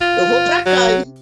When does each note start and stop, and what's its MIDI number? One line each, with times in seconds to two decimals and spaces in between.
0.01 0.60 65
0.66 1.00 54